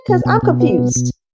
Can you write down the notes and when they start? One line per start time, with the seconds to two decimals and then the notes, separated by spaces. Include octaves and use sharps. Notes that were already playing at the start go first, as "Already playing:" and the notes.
0.08 B2
0.25 B2
0.43 B2
0.60 B3
0.78 B2
0.96 B2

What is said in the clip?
Because I'm confused.